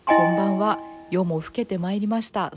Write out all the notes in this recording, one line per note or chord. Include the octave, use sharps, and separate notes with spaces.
E4 D#5 G5 G#5 A#5 C6